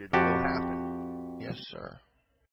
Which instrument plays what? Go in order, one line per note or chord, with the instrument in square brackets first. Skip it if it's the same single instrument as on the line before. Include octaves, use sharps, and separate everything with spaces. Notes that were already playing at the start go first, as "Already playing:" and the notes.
[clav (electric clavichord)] F2 F#4 G4 A5